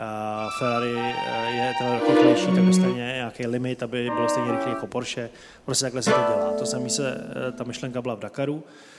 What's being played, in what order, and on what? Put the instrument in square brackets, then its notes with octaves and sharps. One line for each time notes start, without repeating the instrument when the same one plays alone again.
[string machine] D6 E6
G5 A#5
D4 D#4 F4 A#4 B4 D5
F#3 C#6
[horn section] B3 D4 D#4 C5 D5 A#5
C#4 E4 G4
[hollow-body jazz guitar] A3 B3 A4 B4 D5